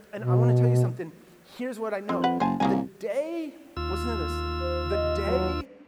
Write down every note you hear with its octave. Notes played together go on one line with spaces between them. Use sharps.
B2
F2 C4
B4 F#5
F#1 C5 G#5 A5
C2 C#3 A#3 G#5
D#2 F4 E6
C5
D#5
F#3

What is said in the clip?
And I want to tell you something. Here's what I know the day, listen to this, the day